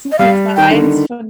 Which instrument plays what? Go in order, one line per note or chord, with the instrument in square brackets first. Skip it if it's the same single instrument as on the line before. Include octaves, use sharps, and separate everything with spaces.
[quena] D#5
[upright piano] G3 [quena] F5
[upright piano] D#3 [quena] G5
[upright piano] D3